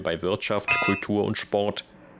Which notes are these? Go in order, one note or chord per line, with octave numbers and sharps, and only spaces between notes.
F5 B5 D#6 D#7 E7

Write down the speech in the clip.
bei Wirtschaft, Kultur und Sport.